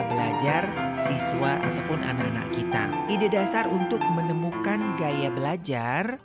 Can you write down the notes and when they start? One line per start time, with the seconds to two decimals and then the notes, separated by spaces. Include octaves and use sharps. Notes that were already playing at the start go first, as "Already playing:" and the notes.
Already playing: E2 G3 A#3 F5
0.11 A5
0.18 D3
0.33 A#5
0.48 E2
0.54 G5
0.76 C3 F5
0.97 E5
1.06 E2
1.20 F5
1.34 F3
1.42 G5
1.63 E2
1.92 C3
2.20 E2
2.50 F3
2.72 G5
2.79 D3
2.92 A5
3.08 A#3
3.15 G5
3.36 E4 F5
3.58 A5
3.65 F3
3.80 G5
3.95 D3
4.01 A5
4.23 F3
4.52 A2
4.81 C4
5.10 F4